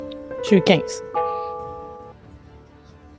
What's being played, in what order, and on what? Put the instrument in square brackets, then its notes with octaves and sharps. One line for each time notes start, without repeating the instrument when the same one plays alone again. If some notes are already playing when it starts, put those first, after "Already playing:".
Already playing: [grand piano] D4 C5
C5
B4
A4
B4
B4
[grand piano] A4 [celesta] B4 E5 G#5 D6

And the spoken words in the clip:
J'ai eu 15.